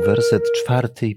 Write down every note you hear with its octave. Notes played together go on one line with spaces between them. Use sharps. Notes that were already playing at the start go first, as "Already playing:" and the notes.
Already playing: A#4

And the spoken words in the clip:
werset czwarty i